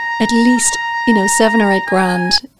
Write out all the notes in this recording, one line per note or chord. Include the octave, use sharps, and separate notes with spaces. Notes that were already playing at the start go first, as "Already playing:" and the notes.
Already playing: A#5
A#5
G#5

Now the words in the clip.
at least, you know, seven or eight grand